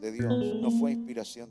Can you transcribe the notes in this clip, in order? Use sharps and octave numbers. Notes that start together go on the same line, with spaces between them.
A#2
B3
G#3
A3
A#3